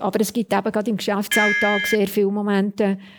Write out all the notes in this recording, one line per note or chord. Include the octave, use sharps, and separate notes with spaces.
G#6 A6 C7 D7 G7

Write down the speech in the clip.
Aber es gibt eben gerade im Geschäftsalltag sehr viele Momente,